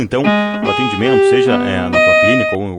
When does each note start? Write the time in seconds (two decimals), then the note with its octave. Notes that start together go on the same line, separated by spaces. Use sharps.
0.23 G#3
0.65 G#4
1.02 G4
1.49 B3
1.92 D#5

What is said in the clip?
então, o atendimento, seja é, na tua clínica ou,